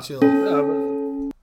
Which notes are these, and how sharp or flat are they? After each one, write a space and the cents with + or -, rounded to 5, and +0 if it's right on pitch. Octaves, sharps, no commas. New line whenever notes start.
C#4 +0 A4 -25